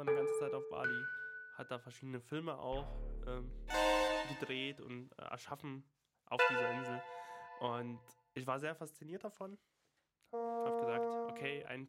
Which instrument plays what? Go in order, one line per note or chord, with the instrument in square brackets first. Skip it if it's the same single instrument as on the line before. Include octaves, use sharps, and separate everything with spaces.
[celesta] A4
F#6
[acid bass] D1
[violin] D#4 A5 [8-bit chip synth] C5 F#5
[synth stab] B4 F5 A5
[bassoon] A#3